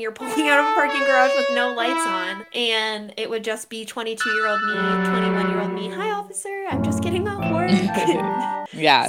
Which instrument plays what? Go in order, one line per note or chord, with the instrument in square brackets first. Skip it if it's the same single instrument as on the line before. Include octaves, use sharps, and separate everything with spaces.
[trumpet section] A4
C#5
E4
[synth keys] E6 F#6 A6
[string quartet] F#3 G3
[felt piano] F#2 A2 C#4
[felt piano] A1 E5 E7 [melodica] C4 D6
[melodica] A#3 G5 A5
[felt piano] G3 [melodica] D4 G4 A#5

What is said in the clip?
You're pulling out of a parking garage with no lights on. And it would just be 22 year old me, 21 year old me. Hi, officer. I'm just getting off work. yeah.